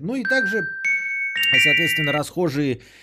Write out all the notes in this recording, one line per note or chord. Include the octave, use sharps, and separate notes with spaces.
G6
C#7
A#6 F7
B6 D7 F7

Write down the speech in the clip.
Ну и также, соответственно, расхожий э,